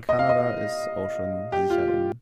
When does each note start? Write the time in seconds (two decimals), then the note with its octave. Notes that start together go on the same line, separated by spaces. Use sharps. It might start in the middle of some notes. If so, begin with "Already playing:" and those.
0.09 D#5
0.19 F5
0.29 D#5
1.52 G4
1.70 F4
1.88 F4